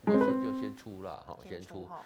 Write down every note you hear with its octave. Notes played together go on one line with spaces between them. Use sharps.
G#3
C4
B4
C4